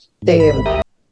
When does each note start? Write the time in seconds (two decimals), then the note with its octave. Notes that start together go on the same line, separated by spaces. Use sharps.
0.22 G#2
0.40 G#1 B5
0.66 D2 G4 A#4 E5 D#6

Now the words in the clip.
Eh,